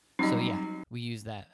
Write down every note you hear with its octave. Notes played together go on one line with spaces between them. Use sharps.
F#3 G3 D#4 D#5